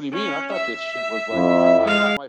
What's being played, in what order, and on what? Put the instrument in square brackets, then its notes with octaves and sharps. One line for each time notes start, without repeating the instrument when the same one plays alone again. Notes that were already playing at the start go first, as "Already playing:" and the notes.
[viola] C#4
E5
[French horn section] F2 E4
[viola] G#3 F5 [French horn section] D#5